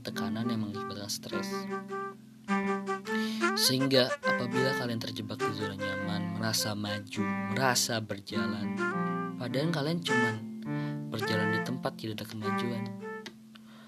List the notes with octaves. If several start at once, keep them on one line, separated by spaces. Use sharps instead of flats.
A3 G4
G4
G4
G3 F4
G4
G4
G4
G3 G4
G4
G4
A3 A4
F4
G4
A4
C5
C5
D5
D5
G3 C5
A4
D3 G4
A4
C5
F3
C5
C5
G3 G4
A3 F4
G3
F4
F3 G4
D3
C3 A4
D3
G4
F3 A4
G3 G4
A4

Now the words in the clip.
tekanan yang mengakibatkan stres. Sehingga apabila kalian terjebak di zona nyaman, merasa maju, merasa berjalan, padahal kalian cuman berjalan di tempat tidak ada kemajuan.